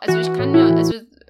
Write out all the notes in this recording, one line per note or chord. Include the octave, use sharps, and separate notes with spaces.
E3 F#4
E3
A2
A2 E4
E3